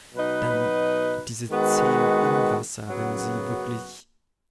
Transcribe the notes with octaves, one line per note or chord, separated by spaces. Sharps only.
B2 F#3 D#4 B4
D#3 G#3 B3 F#4 B4
F#2 C#3 F#3 B3 F#4